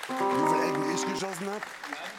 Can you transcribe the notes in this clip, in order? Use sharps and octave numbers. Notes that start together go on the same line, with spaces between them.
C4
G3
C4
D#4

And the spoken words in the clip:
Wie viele Ecken ich geschossen habe?